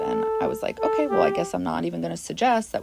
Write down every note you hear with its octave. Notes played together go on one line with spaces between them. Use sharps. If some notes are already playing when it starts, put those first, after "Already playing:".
Already playing: A4
A4
G4